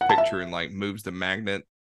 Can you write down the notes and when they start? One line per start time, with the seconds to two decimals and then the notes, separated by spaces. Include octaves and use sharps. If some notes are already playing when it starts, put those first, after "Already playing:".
0.01 F#5
0.09 A5
0.18 E5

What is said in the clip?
picture and like moves the magnet